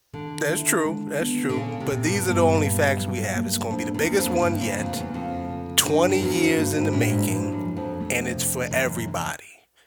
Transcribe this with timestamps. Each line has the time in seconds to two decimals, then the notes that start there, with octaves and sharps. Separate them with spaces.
0.14 D3 D#3
0.50 E4
0.85 G#3
1.21 B3
1.49 D3
1.56 A#2 C#3
1.80 C3
1.92 A#2
2.04 G2
2.28 G2 B3
2.64 A#2
3.00 F#3
3.35 A#3
3.71 F2 D4
3.94 E2
4.07 A#3
4.18 F2
4.42 G2 C#3
4.61 F#2
4.78 F2 A3
4.96 E2
5.14 F2 C4
5.50 C#3
5.85 F#2 D4
6.09 F#2
6.21 E2 F#4
6.34 F2
6.57 G2 A#3
6.75 G#2
6.92 A2 D4
7.11 G#2
7.28 G2 F3
7.52 F#2
7.64 F3
7.77 F2
8.01 A3
8.36 C3
8.71 F#2 E3
9.08 D#4